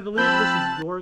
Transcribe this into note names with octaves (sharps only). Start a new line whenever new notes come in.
F3 C4 A5 B5 E6 F#6 G6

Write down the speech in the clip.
believe this is your